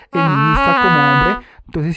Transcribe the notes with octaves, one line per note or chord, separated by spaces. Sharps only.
C#4
F#3
A3
C#4
B3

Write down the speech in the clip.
en mi vista como hombre, entonces